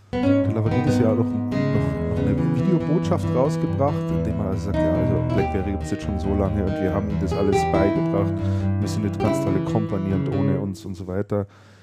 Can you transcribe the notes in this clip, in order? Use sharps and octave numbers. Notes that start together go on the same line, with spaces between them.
B3
G#2 C#4
G#2
D#3
B3
G#2 B3
G#2
G#2
C#3 G#3
E2
E2
C#3 B3
E3
E3
E3
G2
E3
E3
G2
E3
E2
E2
E2
E2 D#4
B2
E2
E4
D#2 G4
D#2
D#3
D#2
D#2
D#2
D#3
E2
E2
E2 G#4
E2 G4
D#3 E4
E3
G2
G2
G2
E3
G2
G4
C#3 E4
E3
E3
E3
C#3
C#3